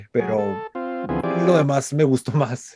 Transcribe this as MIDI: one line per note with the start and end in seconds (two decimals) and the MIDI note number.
0.20 0.34 54
0.20 0.34 68
0.38 0.67 69
0.75 1.05 60
0.75 1.05 65
1.09 1.20 38
1.09 1.20 52
1.09 1.20 53
1.09 1.20 59
1.09 1.20 60
1.09 1.20 68
1.23 1.63 52
1.23 1.63 53
1.23 1.63 60
1.23 1.63 67
1.23 1.63 68
1.23 1.63 74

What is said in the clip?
pero lo demás me gustó más.